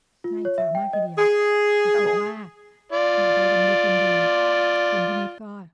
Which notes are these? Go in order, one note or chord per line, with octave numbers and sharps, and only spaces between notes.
F4
C#5
E5
G5
D#5
G#4
F4 D5